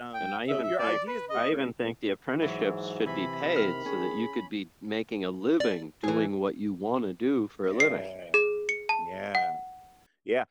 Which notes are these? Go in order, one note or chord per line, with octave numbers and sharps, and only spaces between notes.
G5
E5
E5
D5
B4
D#5
G#2 E3 F#3
C3 E3 B5
D#3 F6
C#4 G#4
D5
E3 G#4
C7
G#4
C#7
A5
F#5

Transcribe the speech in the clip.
um, And I so even your think- ideas were I even think the apprenticeships should be paid so that you could be making a living doing what you want to do for a living, Yeah, yeah, yeah.